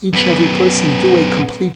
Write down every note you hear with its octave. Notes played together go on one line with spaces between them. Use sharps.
F#2 B3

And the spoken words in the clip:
each and every person do a complete